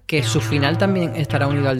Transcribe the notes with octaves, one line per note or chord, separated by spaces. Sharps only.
B2
A2
A2
G#2
A2
B2
A2
A2
A2